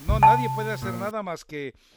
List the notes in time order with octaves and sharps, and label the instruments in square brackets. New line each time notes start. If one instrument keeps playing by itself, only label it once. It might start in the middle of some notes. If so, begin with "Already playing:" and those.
[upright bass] C3
[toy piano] A5
[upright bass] A#2